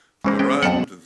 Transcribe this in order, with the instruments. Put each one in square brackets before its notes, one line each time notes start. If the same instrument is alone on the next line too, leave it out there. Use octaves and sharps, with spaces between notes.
[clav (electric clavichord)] C#3 E3 A#3 [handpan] G#3 C#4 C5
[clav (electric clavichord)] G#3 B3 G5 [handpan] C#4
[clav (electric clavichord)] F2 A4 F#5 [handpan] F#3 B3